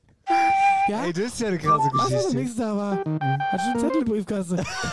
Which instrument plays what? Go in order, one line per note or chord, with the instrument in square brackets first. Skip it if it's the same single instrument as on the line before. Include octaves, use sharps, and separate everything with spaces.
[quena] G5
[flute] D6
A5
D6
D5
[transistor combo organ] G4
D#3
G5
G5
G5
A#3
C5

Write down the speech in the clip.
Ja? Ey, das ist ja eine krasse Weißt du, was am Geschichte. nächsten Tag war? Hat schon einen Zettel im Briefkasten.